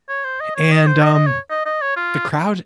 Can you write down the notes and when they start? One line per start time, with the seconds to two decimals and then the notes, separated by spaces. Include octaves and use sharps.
0.09 C#5
0.24 C5
0.40 D#5
0.55 C#5
0.71 D#5
0.87 C5
1.02 D#5
1.14 D#5
1.26 C#5
1.50 D#5
1.65 D#5
1.81 C#5
1.96 F4